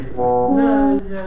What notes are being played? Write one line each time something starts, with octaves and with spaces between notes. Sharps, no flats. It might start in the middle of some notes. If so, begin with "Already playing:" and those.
B2
C#4